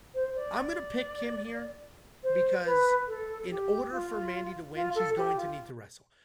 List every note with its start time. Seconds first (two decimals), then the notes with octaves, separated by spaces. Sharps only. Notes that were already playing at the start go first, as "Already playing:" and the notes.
0.14 C5
0.35 D5
2.23 C5
2.65 B4
3.07 A4
3.49 G4
3.90 F4
4.74 F4
4.95 A4
5.16 G4
5.36 F4